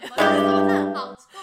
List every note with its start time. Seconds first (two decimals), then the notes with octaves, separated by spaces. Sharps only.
0.18 G2 G#3 E4 G4